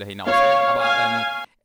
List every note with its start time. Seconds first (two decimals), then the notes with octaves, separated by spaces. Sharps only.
0.26 C#5 F5
0.80 F5 G#5